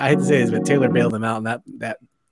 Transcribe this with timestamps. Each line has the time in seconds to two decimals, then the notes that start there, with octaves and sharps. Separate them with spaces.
0.12 D#3 F#3 A#3 C#4 F#4
0.90 F3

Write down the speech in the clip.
I hate to say this, but Taylor bailed him out, and that that